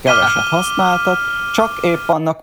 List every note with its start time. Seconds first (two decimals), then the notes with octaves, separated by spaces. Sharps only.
0.07 D6 F6 B6 D#7 G7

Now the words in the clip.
keveset használtat, csak épp annak